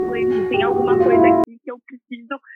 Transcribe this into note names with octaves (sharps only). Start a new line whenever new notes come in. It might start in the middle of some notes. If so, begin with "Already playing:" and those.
Already playing: F#4
G4
F#4
F#4
F4
E4
F4